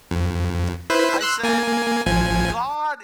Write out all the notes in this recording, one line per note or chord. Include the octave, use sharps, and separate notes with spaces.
F2
E4 B4 C5
C6 E6 F#6
A#3 G#5
A1 F3 G#5